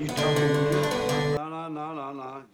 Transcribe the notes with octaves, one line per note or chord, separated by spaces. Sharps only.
B3
D3 D4
D3
G2
G2
D4
D3 B3
D3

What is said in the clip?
You talking to me? No, no, no, no, no, no.